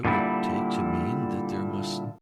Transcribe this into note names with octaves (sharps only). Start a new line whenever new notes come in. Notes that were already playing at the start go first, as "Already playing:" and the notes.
A#2 D3 G3 E4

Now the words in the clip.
would take to mean that there must